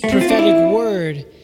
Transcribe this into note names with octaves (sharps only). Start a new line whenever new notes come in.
A3
C4
F4
D4
E4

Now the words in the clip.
prophetic word